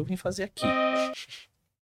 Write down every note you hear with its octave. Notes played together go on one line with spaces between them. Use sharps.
C4 D#5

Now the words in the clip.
eu vim fazer aqui?